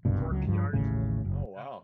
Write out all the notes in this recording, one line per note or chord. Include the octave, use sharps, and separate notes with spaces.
F#1 C2 G2 B2
C#2 F#3
G2 F3
A1 D#2 A2 C#3
F#1